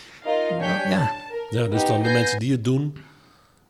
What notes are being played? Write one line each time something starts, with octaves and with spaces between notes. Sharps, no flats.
D#4 F4 A#4 D#5 F5
D4 G4 C#5 G#5 G6 B6
A5
A#4
B3 D#4 G4
B3 G#5 G6 A#6 C7